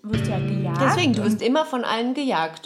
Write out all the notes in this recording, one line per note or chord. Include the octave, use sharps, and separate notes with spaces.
A2 C#3 G3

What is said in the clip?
wirst du ja gejagt. Deswegen, du wirst immer von allen gejagt.